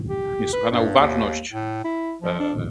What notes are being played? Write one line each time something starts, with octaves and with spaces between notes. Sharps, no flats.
G4
B4
G2
D#2
A2
E4
F3
D4